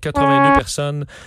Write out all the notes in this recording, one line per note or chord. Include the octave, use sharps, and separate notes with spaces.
C#4